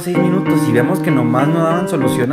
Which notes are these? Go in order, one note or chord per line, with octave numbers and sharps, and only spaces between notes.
D#3 C4
D#3 D4
D#3
D#3
G3
G3
D#3 C4